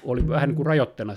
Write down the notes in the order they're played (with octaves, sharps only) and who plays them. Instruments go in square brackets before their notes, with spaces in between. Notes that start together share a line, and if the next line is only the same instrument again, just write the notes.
[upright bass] D#3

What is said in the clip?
oli vähän niin kuin rajoitteena